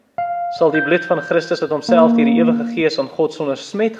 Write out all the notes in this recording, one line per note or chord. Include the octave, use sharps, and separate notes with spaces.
F5
G6
A#3